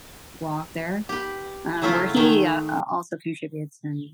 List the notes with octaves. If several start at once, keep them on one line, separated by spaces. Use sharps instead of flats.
G4 B4
C#3 F#3 A3 E4 F4
D#3 G#3 A3